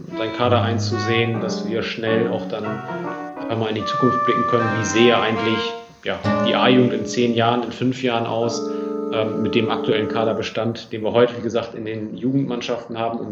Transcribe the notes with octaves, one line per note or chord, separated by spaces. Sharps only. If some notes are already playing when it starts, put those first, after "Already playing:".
E4
G#2
F#4
F#3 G#3 D4 G4
F#3 C#4 D4 F#4
C3 F#4 A#4 E5 F6
F3 E4 A#4
D4 F#4
C#4 D#4 B4
D5
D#3 C4
C6
A#3
G#3 D4
G3 A3 D4 G#4 A4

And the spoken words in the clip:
sein Kader einzusehen, dass wir schnell auch dann einfach mal in die Zukunft blicken können, wie sehe eigentlich ja, die A-Jugend in zehn Jahren, in fünf Jahren aus, ähm, mit dem aktuellen Kaderbestand, den wir heute, wie gesagt, in den Jugendmannschaften haben, um